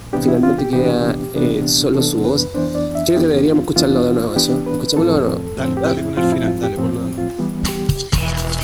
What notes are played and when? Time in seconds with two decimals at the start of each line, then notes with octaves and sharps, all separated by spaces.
0.13 C3 E3 B3 D4 G4
0.28 E4
0.43 F4
0.58 G4
0.73 C3 E3 B3 D4 G4
1.34 C3 E3 B3 D4
1.94 C3 E3 B3 D4 A4
2.25 B4
2.54 E3 B3 D4 C5
2.75 D5
2.95 E5
3.15 E3 B3 D4 G4
3.46 F4
3.76 E3 B3 D4 F4
4.36 E3 B3 D4 G4
4.66 B4
4.96 A2 F3 C4 A4
5.57 A2 F3 C4
5.77 G4
5.97 E4
6.17 A2 F3 C4 F4
6.32 E4
6.48 F4
6.63 G4
6.78 A2 F3 C4
7.18 F4
7.39 E3 G3 B3
7.69 G4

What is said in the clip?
finalmente queda eh, solo su voz. Creo que deberíamos escucharlo de nuevo eso. Escuchémoslo de nuevo. Dale, dale con el final, dale, ponlo de nuevo.